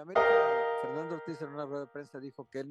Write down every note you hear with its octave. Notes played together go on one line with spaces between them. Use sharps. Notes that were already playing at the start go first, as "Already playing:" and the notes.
G4 A#4 D#5 F5 D#6